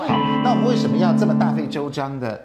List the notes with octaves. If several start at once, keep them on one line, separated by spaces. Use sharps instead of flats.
D3 A3 C4 B5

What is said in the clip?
好，那我们为什么要这么大费周章的？